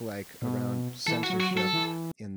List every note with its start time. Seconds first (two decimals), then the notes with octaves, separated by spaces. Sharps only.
0.42 B2
1.07 E3 A4
1.23 F#4
1.30 F#3
1.40 F#4
1.51 F#3
1.57 A4
1.73 E3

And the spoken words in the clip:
like around censorship in